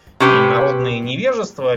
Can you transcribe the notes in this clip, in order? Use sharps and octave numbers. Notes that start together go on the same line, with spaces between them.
C3 C#4 G4 B4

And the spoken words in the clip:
И народное невежество,